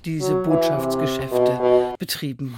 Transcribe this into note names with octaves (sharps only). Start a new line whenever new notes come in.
F#3
E3
C3
B2
B2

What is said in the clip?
diese Botschaftsgeschäfte betrieben